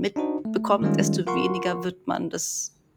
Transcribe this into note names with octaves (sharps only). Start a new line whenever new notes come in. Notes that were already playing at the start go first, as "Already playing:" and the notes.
D4 D#4 F#4 C5
A3
D#3 G3 G#3 C#4 F4
F4 A#4 F#5 C6 C#6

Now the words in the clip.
mitbekommt, desto weniger wird man das,